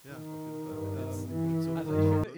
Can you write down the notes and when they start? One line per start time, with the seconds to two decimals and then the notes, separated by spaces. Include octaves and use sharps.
0.09 D#3
0.68 G2
1.27 E3
1.87 G2 D#3